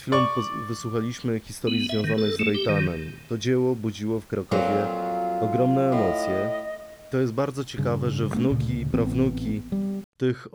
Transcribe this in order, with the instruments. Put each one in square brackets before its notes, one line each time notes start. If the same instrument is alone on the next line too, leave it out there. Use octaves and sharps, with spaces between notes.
[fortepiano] D5 C#6
[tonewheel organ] B3
E5
D#3
A4
A3
G4
D#3
[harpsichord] F2 A#2 [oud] F#3 C4 [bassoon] F4
[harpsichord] A2 [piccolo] D#5
[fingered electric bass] G2 C#3
A3 A#3 C#4
D2 A#2 C#3
A1 E3 B3 C4
G3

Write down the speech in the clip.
chwilą wysłuchaliśmy historii związanej z Rejtanem. To dzieło budziło w Krakowie ogromne emocje. To jest bardzo ciekawe, że wnuki i prawnuki tych